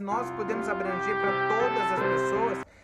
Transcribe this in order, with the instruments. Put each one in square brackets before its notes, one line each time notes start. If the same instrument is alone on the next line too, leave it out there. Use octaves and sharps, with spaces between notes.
[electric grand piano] C2 [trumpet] F4
[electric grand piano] C3 G3
[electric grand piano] C2 [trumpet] G4
[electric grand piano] C3 G3
[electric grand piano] C2 [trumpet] A4
[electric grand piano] C3 G3 [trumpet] C5
[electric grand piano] C2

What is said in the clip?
nós podemos abranger para todas as pessoas,